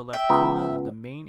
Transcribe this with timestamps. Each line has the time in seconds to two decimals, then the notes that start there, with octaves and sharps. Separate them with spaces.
0.13 E5 G5
0.29 C#2 B3 A#5